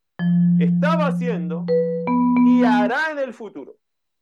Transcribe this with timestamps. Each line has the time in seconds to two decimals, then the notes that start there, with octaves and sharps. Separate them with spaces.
0.19 F3
1.68 B4
2.07 B3
2.37 B3